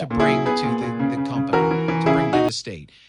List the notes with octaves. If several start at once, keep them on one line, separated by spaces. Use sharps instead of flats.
A#2
E4 G#4
F#3
B3 G#4 B4
A#2
A#2
C#3
C#3
C#3
E3 F#4 A#4
E3
E3
C#3 E4 G#4
D#4 F#4